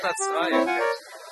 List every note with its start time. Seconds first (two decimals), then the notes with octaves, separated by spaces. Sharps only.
0.04 A5
0.20 G4
0.40 E4
0.51 C4 E4 C#5
0.66 F4 F#5 G#5
0.80 A#4 C#5 D5